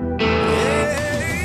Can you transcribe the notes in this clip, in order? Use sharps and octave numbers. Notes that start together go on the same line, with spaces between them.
E2 A3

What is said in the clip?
Yeah.